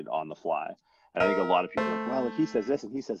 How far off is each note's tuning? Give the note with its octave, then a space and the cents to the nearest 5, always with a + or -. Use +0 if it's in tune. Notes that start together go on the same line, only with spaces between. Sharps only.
A#4 +5 E5 -40
A3 +0 C5 +0